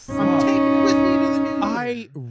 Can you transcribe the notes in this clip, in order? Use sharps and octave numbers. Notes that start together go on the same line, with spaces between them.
C#4 D#4